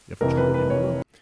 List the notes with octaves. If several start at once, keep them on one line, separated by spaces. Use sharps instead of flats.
F1 F2 C3 E3 A#4
B4
B4
C#5